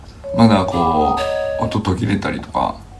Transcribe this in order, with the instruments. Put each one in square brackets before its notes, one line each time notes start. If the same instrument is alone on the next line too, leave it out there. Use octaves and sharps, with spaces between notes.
[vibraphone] C#5
[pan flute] G#4 [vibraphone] G5 B5 D6
[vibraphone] F#5 A#5 D#6
[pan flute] C#5 [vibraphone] D#5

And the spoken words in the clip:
まだこう音途切れたりとか